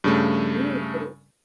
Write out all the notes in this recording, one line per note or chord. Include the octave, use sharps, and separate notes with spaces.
G2 C#3 A3